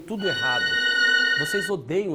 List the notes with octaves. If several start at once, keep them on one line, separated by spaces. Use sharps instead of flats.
F#6 A#6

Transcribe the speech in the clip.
tudo errado. Vocês odeiam